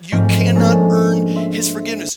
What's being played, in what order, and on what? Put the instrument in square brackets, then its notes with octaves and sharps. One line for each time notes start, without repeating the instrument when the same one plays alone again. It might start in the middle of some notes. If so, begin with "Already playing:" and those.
[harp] G#2 F3 A3 C4
G#3 A#3 C#4 D4 A4
E5 C6